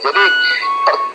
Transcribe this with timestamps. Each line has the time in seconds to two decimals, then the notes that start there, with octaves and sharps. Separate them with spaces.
0.15 F#6
0.63 C#6